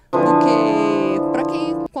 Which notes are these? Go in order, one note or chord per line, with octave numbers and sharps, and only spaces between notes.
D3 E3 F3